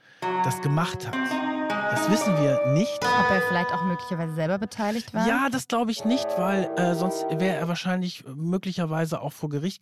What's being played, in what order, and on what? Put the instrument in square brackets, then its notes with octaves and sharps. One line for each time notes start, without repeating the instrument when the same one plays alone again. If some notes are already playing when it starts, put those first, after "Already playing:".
[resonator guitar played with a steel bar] F#3
C4
D#4
G#3
D#4
D5
[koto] B3 B4
[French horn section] A2 A3 G#4 C#5 D5
D#3 E4 G4 A#4